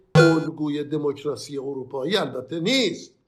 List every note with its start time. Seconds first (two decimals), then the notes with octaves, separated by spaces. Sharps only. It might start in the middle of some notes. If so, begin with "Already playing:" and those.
0.15 D#3 B4 F6